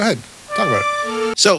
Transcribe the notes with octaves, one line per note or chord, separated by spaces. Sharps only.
D5 D6
A#3 A4 F6